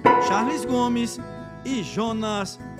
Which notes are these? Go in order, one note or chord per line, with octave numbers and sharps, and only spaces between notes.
F4 A4 B4 F#5 B5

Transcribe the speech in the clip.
Charles Gomes e Jonas